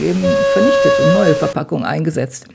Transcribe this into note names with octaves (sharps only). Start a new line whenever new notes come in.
C#5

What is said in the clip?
eben vernichtet und neue Verpackung eingesetzt.